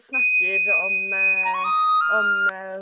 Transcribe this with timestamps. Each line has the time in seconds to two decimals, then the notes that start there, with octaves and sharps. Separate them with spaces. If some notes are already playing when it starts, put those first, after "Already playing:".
0.13 D#7
0.89 D#7
1.45 A#5
1.54 C#6
1.64 D#6
2.01 F6